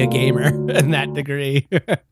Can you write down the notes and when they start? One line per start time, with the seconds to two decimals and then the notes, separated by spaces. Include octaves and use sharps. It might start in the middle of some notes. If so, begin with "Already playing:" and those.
Already playing: D2 D3 F#3 A#3 F4